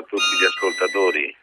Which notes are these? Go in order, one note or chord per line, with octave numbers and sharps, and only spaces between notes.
D#6 F6
B6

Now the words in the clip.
tutti gli ascoltatori.